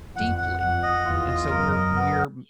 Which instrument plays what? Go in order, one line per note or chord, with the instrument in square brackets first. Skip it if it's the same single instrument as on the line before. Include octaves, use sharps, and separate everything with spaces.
[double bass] F2 [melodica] F#5
[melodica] F#5
[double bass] F2 [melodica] F#5
[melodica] D#5
[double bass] E2 [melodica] F4
[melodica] D#5
[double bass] F#2 [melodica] A#4
[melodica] D#5
B3